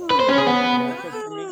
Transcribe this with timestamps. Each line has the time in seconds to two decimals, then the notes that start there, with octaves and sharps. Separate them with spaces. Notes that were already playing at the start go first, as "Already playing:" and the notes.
0.10 B4
0.20 C5
0.29 C#4
0.38 G#4
0.47 B3